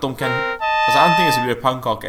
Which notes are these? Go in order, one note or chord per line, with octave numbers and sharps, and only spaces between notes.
C4 A#4
D#5 A5